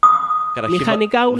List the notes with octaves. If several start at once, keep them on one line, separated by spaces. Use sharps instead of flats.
D#6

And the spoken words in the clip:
καταρχήν, Μηχανικά ούλα.